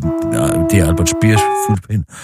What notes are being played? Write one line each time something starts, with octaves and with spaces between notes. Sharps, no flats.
E4
G4 G#5 D6